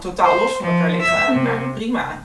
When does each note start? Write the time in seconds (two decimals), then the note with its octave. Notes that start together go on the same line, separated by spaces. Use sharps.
0.24 C5
0.63 F3
1.02 E5
1.33 C3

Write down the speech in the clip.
totaal los van elkaar liggen. Mhm. Maar prima.